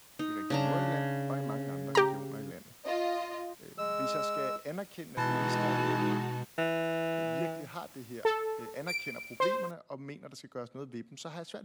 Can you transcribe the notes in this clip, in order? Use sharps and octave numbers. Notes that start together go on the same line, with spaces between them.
D#4
C#3 D4 A#5
G4 A#5
F4 D#5
G#3 E6
B2 E3 G#3 D#4 F#4 A5
E3
A4
D7
C5